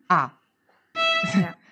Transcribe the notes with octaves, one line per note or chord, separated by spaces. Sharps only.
E5